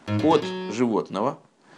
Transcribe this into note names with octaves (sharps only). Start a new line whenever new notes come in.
G#2
F#2
D3
F#3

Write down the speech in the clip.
от животного,